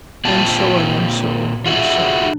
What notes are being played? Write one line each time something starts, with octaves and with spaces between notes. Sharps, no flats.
A#2 C4 F4 A5
F4 F#4 G#4 E5